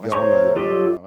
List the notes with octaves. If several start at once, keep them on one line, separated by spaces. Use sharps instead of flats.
C5 C#5 A#5 C#6
F#3 F4 G4 A4 D#5